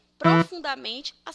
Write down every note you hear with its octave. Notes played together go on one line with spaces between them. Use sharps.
E3